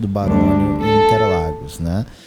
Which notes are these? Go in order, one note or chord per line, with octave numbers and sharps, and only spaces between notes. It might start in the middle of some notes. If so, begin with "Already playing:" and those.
D2 D3 G3 D4
A4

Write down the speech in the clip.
do Barônio em Interlagos, né?